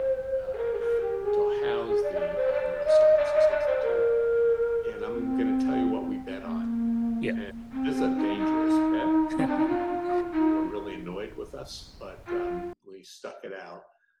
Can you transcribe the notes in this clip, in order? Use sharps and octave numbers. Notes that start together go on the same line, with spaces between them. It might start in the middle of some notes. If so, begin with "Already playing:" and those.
Already playing: C5
G#4
A#4
G#4
A#4
G4
G#4
G#4
D5
D#5
D5
C5
D5
D#5
D5
D#5
D5
C5
A#4
C4
A#3
C4
C4
D#4
D#4
C4
D4
D#4
F4
D#4
F4